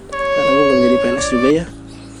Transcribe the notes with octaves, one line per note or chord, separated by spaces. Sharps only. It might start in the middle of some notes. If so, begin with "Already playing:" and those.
C#5
D5